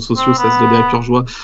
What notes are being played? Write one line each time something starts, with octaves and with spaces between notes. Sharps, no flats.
C4
B3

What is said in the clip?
sociaux, ça se donnait à cœur joie